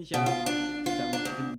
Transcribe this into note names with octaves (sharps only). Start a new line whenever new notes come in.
B2
F4
D4
F4
D4
D2